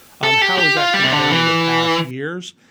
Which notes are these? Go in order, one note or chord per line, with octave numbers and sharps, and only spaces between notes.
A4
G4
G4
F4
G3
C3
D3
E3